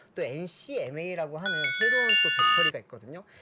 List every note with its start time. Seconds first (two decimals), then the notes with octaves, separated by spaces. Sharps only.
1.46 F#6
1.64 C#7
1.81 A6
2.09 F7
2.39 D#6